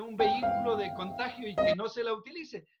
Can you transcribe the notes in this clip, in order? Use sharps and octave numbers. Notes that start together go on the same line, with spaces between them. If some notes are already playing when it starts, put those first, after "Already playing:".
G5
F5
D#5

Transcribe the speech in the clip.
vehículo de contagio y que no se la utilice.